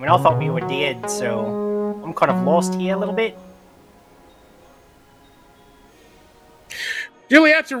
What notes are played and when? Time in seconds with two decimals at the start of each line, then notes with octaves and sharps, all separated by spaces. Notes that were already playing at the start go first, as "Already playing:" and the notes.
0.08 B2
0.18 C#3
0.30 B2
0.40 D#3
0.50 E3
0.61 F#3
1.03 G#3
2.29 F#3